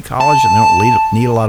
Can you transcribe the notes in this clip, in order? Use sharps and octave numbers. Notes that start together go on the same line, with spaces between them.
A5